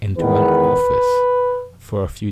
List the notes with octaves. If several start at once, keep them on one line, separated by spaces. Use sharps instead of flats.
E2 D#3 G#3 B3 B4